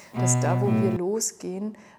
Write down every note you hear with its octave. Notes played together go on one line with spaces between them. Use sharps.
B2
A2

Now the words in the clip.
dass da, wo wir losgehen,